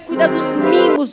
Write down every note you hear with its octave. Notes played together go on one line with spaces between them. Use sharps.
D#3 F#3 G#3 C4
G4 A4 B4 C5 E5 F5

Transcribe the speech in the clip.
cuidar dos mimos